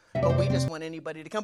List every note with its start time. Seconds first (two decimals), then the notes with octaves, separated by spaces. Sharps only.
0.15 C3 E5
0.23 D5
0.30 C5
0.38 D5
0.50 C4